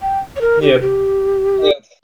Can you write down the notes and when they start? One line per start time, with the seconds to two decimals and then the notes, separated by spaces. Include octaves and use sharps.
0.02 G5
0.36 C#5
0.41 A#4
0.62 G4
0.81 G4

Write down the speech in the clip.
Нет. Нет.